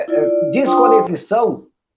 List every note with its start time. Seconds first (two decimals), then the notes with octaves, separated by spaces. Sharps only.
0.08 E4 F4 D5
0.64 D4 F4 C5 G5 C6 D#6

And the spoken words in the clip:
é, desconexão